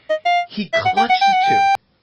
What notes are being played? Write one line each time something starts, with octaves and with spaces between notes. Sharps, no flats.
D#5
F5
E5
F#5
G5
F#5
G5
F#5
G5